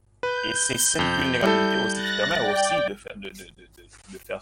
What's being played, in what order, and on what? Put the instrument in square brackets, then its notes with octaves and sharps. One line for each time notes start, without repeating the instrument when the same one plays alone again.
[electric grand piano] B4 [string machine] G6
[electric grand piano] F2
G3 E4 A4
[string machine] F#6 A6 A#6
D5 G5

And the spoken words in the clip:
Et c'est cette vulnérabilité aussi qui permet aussi de faire, de, de, de, de faire